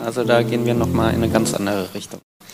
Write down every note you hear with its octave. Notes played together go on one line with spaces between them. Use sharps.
B2 A3 E4 A4
F2 C3 F3
D3 A3 C4 F4 B4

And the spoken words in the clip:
Also da gehen wir nochmal in eine ganz andere Richtung.